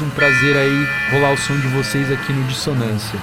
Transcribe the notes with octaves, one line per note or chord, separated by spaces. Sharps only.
F6 A6 B6 D7 D#7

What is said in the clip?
Um prazer aí rolar o som de vocês aqui no Dissonância.